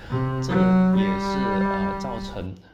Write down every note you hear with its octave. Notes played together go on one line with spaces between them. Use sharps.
C3
F#3
G3